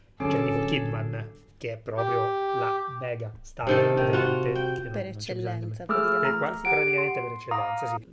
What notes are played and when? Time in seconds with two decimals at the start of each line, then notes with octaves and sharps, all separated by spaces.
0.20 G1 D3 F#3 C#4 G#4 A4 D6
1.97 G4
3.67 C3 D#3 A4
3.97 D#3
4.13 F4 F#4
4.55 G5
5.89 A3 G#4 D6 E6 F6
6.25 A#5
6.65 G4 F#5 D7
6.98 C6
7.51 F5 A#5 D6 D#6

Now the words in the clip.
c'è Nicole Kidman che è proprio la mega star ovviamente. per non, eccellenza non praticamente. Per, sì. Praticamente per eccellenza, sì.